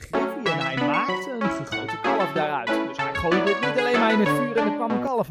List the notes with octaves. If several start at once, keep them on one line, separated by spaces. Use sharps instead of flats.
F#3 A3 C#4
E3 E5
E5
B3 D4 B5
C#6
F#3 B5
C#4 E4
A2 F#5
A4
F#3 A3 C#4 E4 G#4
A4
F#3 A4
A3 C#4 E4 B4
C#3 A4
C#5
F#3 B3 E4 D5
C#5
D3 B4
G#4
F#3 B3 E4 A4
B4
D3 C#5
G#3 D4
B2